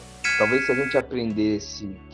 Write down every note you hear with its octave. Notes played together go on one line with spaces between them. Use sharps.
F6 G#6 B6 C#7 D#7 E7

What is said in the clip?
talvez se a gente aprendesse